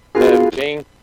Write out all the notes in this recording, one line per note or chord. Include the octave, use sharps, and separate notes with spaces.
B3 F4 F#4 G#4 A#4 F5